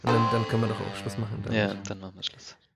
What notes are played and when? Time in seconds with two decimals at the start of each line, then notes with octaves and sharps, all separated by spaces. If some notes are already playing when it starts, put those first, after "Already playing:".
0.07 D3 C4 A4 C5 G5
0.68 G2